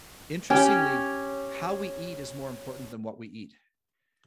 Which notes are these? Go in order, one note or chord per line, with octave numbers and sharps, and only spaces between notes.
C#4 G4